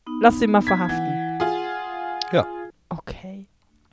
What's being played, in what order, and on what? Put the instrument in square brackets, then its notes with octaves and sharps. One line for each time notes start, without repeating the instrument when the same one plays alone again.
[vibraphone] B3 D#4
[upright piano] G#6 B6
[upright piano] E3 [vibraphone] F#5
[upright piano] F4 G#4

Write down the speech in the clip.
lass den mal verhaften. Ja. Okay,